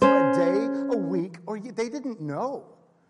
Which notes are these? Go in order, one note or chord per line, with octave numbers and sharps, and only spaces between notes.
C#4 C5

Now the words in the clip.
for a day, a week, or they didn't know.